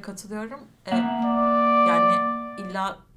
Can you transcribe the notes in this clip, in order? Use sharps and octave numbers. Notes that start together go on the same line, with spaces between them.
A#3 E5 F#5
D5